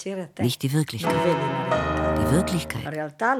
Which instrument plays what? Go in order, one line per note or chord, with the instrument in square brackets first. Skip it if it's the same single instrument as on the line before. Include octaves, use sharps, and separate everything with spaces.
[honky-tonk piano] F#2 E3
[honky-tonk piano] F1 D#5 [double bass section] D#2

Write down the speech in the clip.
Nicht die Wirklichkeit. Die Wirklichkeit,